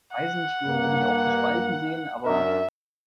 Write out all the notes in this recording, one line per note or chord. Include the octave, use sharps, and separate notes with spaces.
F#5
G2 A#3
F#2 D4 A#4 E5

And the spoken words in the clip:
Weiß nicht, würde ich auch gespalten sehen, aber